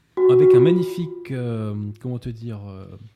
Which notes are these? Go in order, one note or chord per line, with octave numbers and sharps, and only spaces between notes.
F#4
F#4
F4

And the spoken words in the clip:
avec un magnifique, euh, comment te dire, euh,